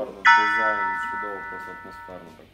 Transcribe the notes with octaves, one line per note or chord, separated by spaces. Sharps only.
A#5 E6 F#6 A6 B6